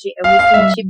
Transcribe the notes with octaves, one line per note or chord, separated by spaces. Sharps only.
F5
F5
E5